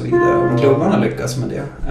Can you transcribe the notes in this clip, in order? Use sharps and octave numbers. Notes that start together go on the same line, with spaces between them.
F4
A#2
G#3